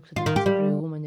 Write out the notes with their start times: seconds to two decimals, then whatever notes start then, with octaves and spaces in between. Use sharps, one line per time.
0.16 F4
0.26 D#3
0.36 G4
0.46 G3